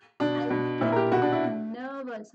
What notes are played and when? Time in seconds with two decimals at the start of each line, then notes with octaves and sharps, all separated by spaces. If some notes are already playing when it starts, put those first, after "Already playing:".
0.20 B2 D4
0.50 B2
0.81 A#2 E4
0.92 A#4
0.96 G4
1.12 B2 F#4
1.22 D4
1.33 E4